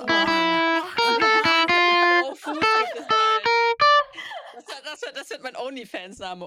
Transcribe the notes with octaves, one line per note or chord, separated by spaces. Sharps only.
E4
E4
A#4
A4
E4
F4
A4
A4
A#4
D5